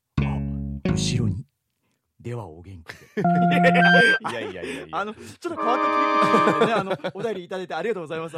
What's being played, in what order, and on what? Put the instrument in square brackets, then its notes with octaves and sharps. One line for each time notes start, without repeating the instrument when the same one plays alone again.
[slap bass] C#2 C#3
G#1 F#3
[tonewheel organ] F3 F5
[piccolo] G6
[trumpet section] D#4 G#4 D5 C6 D6